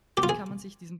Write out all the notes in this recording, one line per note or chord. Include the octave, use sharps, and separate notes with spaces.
G4
F4
G#4